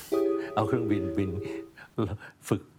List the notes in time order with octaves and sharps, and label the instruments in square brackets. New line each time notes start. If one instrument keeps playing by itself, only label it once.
[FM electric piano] E4 G4 G#4 C#5 D#6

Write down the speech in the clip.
เอาเครื่องบินบินฝึก